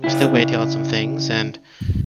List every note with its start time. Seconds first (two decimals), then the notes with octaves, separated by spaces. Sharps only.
0.04 C#3 E4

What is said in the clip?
We're still waiting on some things, and